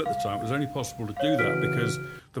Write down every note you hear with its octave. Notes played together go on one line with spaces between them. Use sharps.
C2 F5
C#5 F5
C#3 E3 F#4 F6 B6 D7